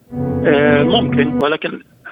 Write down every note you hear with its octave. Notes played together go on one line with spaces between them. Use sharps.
F#1 F2 C#3 B3
F#1 F2 C#3 B3
C#3 B3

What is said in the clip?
آه، ممكن ولكن